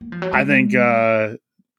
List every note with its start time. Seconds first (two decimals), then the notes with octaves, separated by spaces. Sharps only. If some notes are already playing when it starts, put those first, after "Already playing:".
0.01 A#3
0.12 F3
0.22 F#3
0.33 G#3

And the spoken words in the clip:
I think uh,